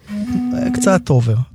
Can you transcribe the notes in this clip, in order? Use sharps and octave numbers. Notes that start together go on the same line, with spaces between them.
G#3
B3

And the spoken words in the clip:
אה, קצת over.